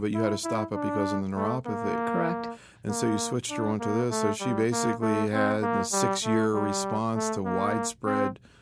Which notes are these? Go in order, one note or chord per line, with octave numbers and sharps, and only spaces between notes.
E4
E4
D4
A3
A#3
A#3
D4
A#3
A3
G3
A#3
A3
C4
A#3
G3
A3
G3
A3
A#3
C4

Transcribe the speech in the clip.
but you had to stop it because of the neuropathy. Correct. And so you switched her onto this. So she basically had the six-year response to widespread